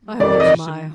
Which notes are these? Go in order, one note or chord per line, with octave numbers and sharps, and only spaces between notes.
F2 C3 D#3 D5
D#5